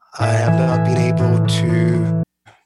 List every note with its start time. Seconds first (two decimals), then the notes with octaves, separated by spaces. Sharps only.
0.20 A2 E5 G#5
0.47 E3 E5 G#5
0.71 A2 E5 G#5
0.96 E3
1.20 A2
1.45 E3
1.69 A2
1.93 E3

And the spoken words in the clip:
I have not been able to